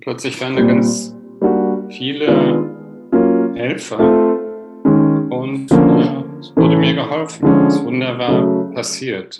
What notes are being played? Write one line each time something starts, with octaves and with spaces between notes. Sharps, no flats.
A#2 G3 C4
G3 A#3 D4 F#4
D#3 G#3 B3 D4 F4
F#3 A#3 C#4 F4
A3 C4 F4 A4
D#3 G#3 C#4
D3 F3 A#3 C#4
A2 E3 A3 C#4
D3 F3 G#3 C#4
C#3 F#3 A3